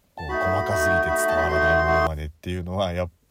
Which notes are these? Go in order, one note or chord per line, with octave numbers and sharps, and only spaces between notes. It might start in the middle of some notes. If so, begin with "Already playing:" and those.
A5
A3 D#4 F#4 B5
A3 D#4 F#4
A3 D#4 F#4 B5
B5
A5
B5
A3 D#4 F#4 C6
A3 D#4 F#4